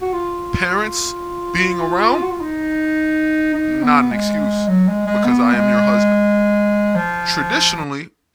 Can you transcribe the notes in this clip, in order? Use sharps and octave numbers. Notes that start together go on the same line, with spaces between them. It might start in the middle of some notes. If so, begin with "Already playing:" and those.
F#4
F4
F#4
F4
D#4
D#4
B3
G#3
F#3
G#3
G#3
B3
G#3
F3